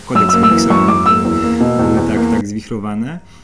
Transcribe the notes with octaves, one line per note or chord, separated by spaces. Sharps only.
F#2 E6
A#3 E6
E6
E3
F#2 C#6
F#2 D6
A#3 E6
E2
A#3
B2
E2
E2
A#3